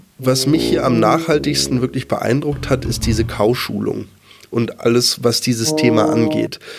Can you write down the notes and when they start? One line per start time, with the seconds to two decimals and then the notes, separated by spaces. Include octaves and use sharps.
0.20 C3
0.51 A#1
0.87 E3
1.33 C#2
2.52 E1
2.85 A2
3.03 E2 A#2
5.65 D#3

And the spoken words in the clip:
was mich hier am nachhaltigsten wirklich beeindruckt hat, ist diese Kauschulung und alles, was dieses Thema angeht.